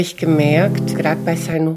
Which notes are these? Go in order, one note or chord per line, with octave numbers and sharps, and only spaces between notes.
C3 E3 G#3